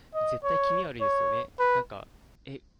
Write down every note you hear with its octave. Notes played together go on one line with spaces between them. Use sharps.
D#5
C#5
C#5
B4